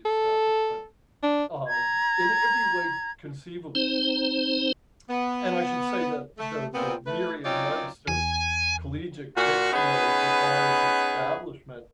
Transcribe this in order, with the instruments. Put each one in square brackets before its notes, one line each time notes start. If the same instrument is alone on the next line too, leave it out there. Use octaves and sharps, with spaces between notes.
[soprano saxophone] A4
D4
[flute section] A#5 G#6
[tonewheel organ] C4 D#4 C5
[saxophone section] B3
A3
A#2 B3 C4
A3 B4
F#3 C4 C#4 D#4 F4 D5
[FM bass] E2 [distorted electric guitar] G#5
[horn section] A#2 F#4
B3 C#4 D#4 G#4 B4